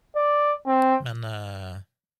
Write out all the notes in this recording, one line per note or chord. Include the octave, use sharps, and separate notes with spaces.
D5
C4